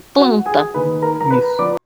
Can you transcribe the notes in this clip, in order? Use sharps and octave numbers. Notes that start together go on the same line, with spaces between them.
F#4 F#5
G#4 G#5
D#3 A#3 D#4 B4 B5
A#4 A#5
A#5
B4 B5
F3 B3 D5 D6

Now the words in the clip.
Planta. Isso.